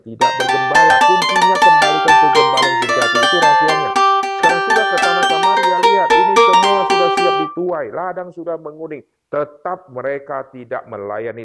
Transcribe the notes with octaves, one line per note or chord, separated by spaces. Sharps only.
C5 A#5
G5
G4 A5
C5 A5
G5
D5 A5
C6
D5
A5
A#5
D5
A5
G4 F5
G4 A5
A#4 C6
C6
F4 A#5
E5
D5
F5
D5
G5
C5 A5
G4 C6
G4 D6
G4
A5
G4 G5
A5
D5 G5
E5
G4 F5
G5
G4
A#5
C5
A#5
A#4 A#5
A#4 A5
A#4 D6
A#5
G4 C6
G4
G4